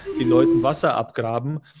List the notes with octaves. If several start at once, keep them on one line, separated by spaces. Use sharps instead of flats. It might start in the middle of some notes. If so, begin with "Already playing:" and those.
G4
D#4
E4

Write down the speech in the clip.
die Leuten Wasser abgraben,